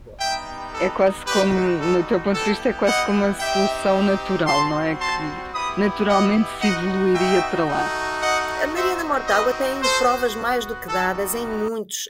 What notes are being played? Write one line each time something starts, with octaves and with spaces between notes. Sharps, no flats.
G3 B3 D#4 G4 E5 G5
A4
G3 D#4 F#4 G4 B4
A4
G3 B3 E4 G4 A4
D#5 F#5
C4 D#4 G4 E5 G5
G3 C4 F#4 A5 C6
A5 C6
B3 E4 G4 B5 D#6
D#5 F#5
B3 D#4 F#4 D#5 F#5
E5 G5
A3 D#4 F#4
D#5 F#5
C4 D#4 F#4 C5 E5
B4 D#5
B3 F#4 A4 C5
G3 B3 D#4 F#4 A4